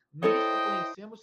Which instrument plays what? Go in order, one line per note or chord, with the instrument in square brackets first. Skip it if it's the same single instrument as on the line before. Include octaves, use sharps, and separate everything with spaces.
[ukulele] E4 A4 C#5 [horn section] C5 D#5 G5